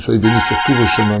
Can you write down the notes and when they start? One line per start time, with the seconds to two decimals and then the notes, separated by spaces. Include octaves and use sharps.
0.23 F#5 G#5 A#5 C6 F6 G6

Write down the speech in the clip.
Soyez bénis sur tous vos chemins.